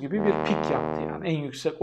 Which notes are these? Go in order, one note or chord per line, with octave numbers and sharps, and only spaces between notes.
D#2